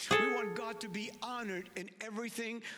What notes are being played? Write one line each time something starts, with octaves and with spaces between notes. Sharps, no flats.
G#4 A4